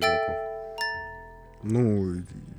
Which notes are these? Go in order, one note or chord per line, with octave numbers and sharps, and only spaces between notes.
A4 E5 G5 E6 A6 D7
A#5 A6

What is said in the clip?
игроков. Ну,